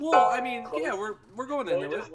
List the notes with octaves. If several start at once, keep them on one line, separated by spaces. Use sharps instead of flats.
A#4 C5 F#5 G#5 C6